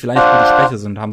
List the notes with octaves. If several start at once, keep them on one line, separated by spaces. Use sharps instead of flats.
D4 F4 C5 F#5